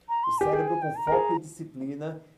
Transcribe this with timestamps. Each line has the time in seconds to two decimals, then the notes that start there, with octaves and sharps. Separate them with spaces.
0.09 A#5
0.23 C6
0.38 G4 G#5
0.53 G#4 G5
0.68 G#5
0.82 G5
0.97 A#5
1.07 A#4
1.12 G#4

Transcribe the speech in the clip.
O Cérebro com Foco e Disciplina,